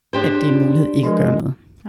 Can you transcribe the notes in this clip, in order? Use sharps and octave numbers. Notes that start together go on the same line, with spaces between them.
D4 G4 G#4 C5 C#5
F4
F3 G#3 F#4 A#4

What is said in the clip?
at det er en mulighed ikke at gøre noget, ja.